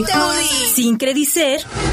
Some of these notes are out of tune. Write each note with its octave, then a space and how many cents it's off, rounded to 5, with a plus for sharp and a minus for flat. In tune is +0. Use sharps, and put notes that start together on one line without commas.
D4 +30